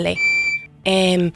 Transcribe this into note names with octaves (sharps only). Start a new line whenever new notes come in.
D7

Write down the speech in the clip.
ley. Em,